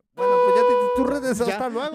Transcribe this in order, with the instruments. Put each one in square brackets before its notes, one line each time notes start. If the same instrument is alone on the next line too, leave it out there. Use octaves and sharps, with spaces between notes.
[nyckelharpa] B4